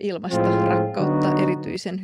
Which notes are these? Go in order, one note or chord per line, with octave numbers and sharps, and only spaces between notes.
A2 F3 G#3 C4 F4
D3 F#3 B3 D#4 F#4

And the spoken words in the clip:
ilmasta rakkautta erityisen